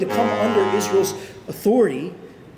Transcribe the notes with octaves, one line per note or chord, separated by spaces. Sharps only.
G#2